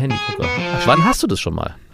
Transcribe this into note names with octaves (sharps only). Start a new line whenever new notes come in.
G#4
B3
F3
C#5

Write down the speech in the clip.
Handy gucke. Ach, Wann hast du das schon mal?